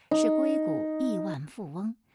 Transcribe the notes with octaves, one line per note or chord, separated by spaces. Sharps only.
D#4